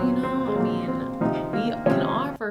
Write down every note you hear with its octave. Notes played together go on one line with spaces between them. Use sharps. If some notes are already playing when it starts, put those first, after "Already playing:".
Already playing: A#2 F#3 C4
C4
G#3
A#2 F#3 A#3
C4
C3 F3 D#4
A#3
C3 F3 C#4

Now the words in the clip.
you know, I mean, we can offer